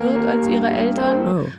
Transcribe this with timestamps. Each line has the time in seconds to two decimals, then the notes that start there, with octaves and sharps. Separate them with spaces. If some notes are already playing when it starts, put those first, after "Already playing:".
Already playing: D#2 A#3 A#4
0.15 A#3
0.43 G2
0.70 G2
0.97 A#3 C4 C5